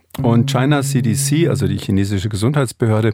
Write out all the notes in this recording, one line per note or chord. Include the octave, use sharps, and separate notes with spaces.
C#3 C4